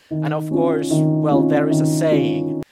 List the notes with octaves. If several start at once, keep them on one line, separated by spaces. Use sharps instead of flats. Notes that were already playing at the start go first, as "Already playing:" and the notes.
D#3
C#4 F4
D#3
C#4 F4
D#3
C#4 F4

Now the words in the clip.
And of course, well, there is a saying